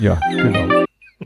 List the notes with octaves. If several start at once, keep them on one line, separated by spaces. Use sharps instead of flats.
F3 C4 D#4 G4 G5
F5
D#5
D5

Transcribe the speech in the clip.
Ja, genau.